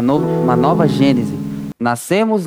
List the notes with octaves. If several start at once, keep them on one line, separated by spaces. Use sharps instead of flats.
E3 B3 F#4 A4
E3 B3 F#4 A4
D3 G#3 C#4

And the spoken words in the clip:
nova, uma nova gênese. Nascemos